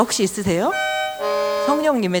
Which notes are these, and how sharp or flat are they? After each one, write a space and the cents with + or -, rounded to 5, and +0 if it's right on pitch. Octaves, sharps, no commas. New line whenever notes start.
D#5 +0 G5 -45
G#3 +15 D4 -15